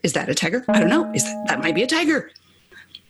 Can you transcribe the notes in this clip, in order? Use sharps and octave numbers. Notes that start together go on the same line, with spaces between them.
A3 D#5 G#5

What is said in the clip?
Is that a tiger? I don't know. Is that, that might be a tiger.